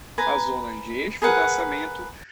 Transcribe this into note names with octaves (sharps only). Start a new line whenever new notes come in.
B4 G#5 A#5
G#4 A#4 B4 F#5